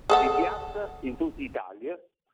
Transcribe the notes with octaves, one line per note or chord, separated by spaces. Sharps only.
G#4 A4 F#5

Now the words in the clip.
di piazza in tutta Italia